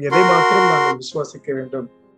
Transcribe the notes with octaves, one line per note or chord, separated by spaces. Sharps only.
F#4 A#4 C6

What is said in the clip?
எதை மாத்திரம் நாங்கள் விசுவாசிக்க வேண்டும்?